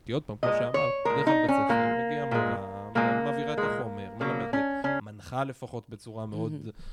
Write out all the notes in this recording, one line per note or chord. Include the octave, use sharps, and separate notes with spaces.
A#2 G#3 D#5
C#5
A#2 G#3 A#4
D#4
C#4
A#2 G#3 A#3
A#2 G#3
A#2 G#3 A#3
A#2 G#3
C#3 F#3 A#3
C#4
C#3 C#4